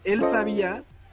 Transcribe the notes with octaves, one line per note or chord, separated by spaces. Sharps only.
C#4 F4 A4 C5 D#5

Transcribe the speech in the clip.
Él sabía